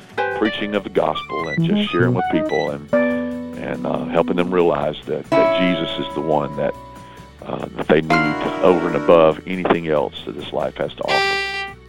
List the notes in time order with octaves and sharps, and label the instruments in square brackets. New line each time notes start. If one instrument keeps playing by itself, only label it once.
[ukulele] G4 B4 C5 G#5
D5
[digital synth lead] D6
C6
B6
E3
G#3
D#6
B2
F#5
D#4
B6
[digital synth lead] B3 [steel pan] D5
[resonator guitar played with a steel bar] C#4 E4
[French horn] D4 [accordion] E4 F#4 A#4 [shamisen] F5 [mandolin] B5 C6 F6
[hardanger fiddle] G4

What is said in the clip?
preaching of the gospel and just sharing with people and and uh, helping them realize that, that Jesus is the one that uh, that they need over and above anything else that this life has to offer.